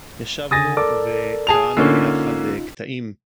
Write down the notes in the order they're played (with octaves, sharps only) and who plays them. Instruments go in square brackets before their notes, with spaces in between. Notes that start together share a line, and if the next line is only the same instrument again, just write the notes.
[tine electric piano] C#3 G#5 [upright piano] D#6 A6 A#6
[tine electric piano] A4 A#4 D5 [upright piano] D6
[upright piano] G#4 A5 F7
[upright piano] D3 A#3 C#4 [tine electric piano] D#4 F4